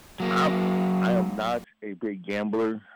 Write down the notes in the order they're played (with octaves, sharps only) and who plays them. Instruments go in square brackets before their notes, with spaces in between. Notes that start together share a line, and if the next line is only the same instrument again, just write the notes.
[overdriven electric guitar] F#3 A#3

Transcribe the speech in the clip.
I'm I am not a big gambler.